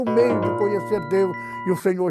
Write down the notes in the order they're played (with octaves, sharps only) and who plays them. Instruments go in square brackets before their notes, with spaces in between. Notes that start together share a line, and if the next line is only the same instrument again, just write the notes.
[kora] B2 [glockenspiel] B5
[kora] A#2
[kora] G#2 [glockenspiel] F6
[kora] A#2 [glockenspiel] B5
[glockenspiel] B6
B5
F6
B5
B6
B5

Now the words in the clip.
um meio de conhecer Deus e o Senhor